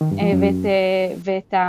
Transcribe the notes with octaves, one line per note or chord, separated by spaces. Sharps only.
D#3
G2
F3
F#2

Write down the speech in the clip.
אה, ואת, ואת,